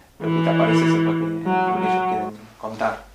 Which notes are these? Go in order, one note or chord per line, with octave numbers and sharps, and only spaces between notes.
E3
F#3
F#3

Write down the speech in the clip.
lo que te aparece es lo que, lo que ellos quieren contar.